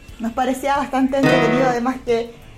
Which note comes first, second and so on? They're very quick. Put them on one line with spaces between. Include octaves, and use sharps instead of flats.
D#3 B3 F#3 E4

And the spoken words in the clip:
nos parecía bastante entretenido, además que